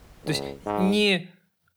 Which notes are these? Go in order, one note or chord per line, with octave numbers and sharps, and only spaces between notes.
C#2
G#2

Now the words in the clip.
то есть, не